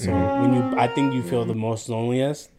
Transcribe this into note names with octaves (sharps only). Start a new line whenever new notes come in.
C#4
C4
A#4
F2